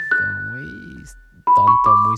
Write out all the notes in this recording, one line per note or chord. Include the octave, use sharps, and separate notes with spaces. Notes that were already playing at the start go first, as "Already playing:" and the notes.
Already playing: A6
F#6
B5
C#6
D6